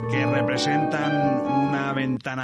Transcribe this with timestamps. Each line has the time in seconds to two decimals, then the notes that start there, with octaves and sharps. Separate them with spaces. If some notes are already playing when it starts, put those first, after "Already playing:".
Already playing: A#2 A3
0.12 D4 G#5
0.34 B3
0.56 F#4 G5
0.78 D#4
1.00 D4 G5
1.23 A3
1.45 C#4 G#5
1.67 G#3
1.89 C4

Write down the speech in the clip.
que representan una ventana